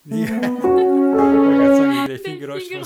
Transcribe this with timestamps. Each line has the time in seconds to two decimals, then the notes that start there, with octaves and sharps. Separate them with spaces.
0.11 A3
0.28 A3
0.38 B3
0.58 B3
0.64 C#4 F#4
1.13 A4
1.19 G#4
1.32 A4
1.45 B4
1.59 C#5